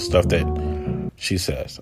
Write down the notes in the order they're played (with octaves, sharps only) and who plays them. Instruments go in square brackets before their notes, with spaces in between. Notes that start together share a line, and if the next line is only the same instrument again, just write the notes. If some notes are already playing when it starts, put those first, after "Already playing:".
Already playing: [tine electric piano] F4
D#2
C#3 F#3 A3
D#2 F#4
D#3 A3
C#2
C3 D#3 F#3 A3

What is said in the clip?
stuff that she says.